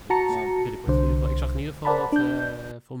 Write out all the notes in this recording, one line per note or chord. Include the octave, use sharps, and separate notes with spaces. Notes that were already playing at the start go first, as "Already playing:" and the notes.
F#4 A5 A#5 C#7
C2 D3 C5
A#4 C5 D5 F#5 A5 B5
D4 G6